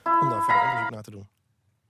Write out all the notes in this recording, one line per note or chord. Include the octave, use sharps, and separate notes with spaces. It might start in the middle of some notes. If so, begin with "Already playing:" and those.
E4
F5 A#5 B5